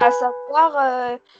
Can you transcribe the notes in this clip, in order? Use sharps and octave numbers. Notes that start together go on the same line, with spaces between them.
B4 G#5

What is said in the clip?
À savoir, euh,